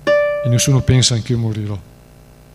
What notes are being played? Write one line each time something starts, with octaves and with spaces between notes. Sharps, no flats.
D5